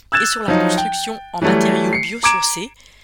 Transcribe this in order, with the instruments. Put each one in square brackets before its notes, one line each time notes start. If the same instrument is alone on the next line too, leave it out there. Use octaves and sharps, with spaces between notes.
[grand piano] E6 F#6 G#6 A6 E7
F3 F#3 D#4
G5
E3 F#3 G3 A3
C7 C#7
A#5 D6 G#6 D7 E7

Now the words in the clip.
et sur la construction en matériaux biosourcés,